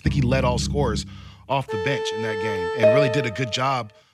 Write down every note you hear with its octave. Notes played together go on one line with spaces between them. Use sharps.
C#2 G2 D3 E3
A4
D#5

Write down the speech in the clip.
I think he led all scores off the bench in that game and really did a good job